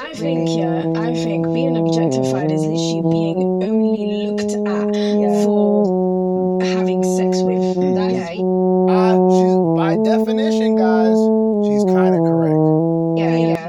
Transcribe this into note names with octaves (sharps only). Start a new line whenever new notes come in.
E3
E3
C3
D#3
E3
E3
F#3
A3
G#3
F#3
F#3
F#3
E3
A3
A3
G#3
F#3
E3
D#3
E3